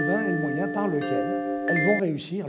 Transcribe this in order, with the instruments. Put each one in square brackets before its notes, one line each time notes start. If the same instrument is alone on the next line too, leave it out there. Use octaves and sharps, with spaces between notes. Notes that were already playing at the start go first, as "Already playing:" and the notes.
Already playing: [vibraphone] D4 A4 F5 [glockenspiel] A6
[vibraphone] D4 G4 C5 F5
[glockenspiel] A6
C7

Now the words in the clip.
vin est le moyen par lequel elles vont réussir